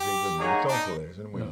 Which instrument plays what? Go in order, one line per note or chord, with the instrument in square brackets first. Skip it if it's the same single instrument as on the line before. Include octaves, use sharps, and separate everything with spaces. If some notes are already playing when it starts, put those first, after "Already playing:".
Already playing: [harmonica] G4
[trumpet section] A#3 D#4 G#4 C#5 F#5
[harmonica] D4
D#4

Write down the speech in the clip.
Zeg ik, dan moet je de krant gaan lezen, dan moet je Ja.